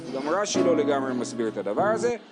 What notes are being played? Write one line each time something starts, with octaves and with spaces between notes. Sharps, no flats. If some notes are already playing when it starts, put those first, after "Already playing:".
Already playing: C#3 E3
B2 G#3 C#4 E4
C2 A#2 F3 G#3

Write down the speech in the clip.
גם רש"י לא לגמרי מסביר את הדבר הזה,